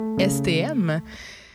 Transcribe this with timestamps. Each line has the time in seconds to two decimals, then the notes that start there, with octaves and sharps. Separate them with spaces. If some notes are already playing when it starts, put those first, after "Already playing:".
Already playing: A3
0.17 C#3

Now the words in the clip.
STM,